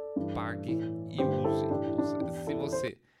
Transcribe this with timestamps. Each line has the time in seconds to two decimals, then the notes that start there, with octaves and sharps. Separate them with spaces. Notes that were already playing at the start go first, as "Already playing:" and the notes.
Already playing: A4 D5
0.16 G2 E3
0.68 A2 E3
1.18 G2 D3 G4 C5
1.44 E4 A4
1.70 A2 E3 D4 G4
1.87 E4
1.98 D4
2.04 E4
2.21 E2 E3 D4 G4
2.47 E4 A4
2.72 C5